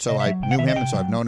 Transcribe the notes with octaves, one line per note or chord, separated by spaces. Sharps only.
C3 D#5
E5
F#3
C3 G5
F#5
D#3 E5
D#5
C3 G5
F#3